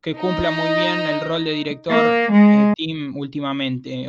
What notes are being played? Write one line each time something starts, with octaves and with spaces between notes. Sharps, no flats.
D#4
A#3
G#3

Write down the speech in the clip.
cumpla muy bien el rol de director eh, Tim últimamente.